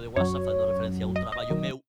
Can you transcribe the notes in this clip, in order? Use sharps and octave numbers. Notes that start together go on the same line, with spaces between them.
F#2 F#3 C#5
D#5
D#5
D#3 F#3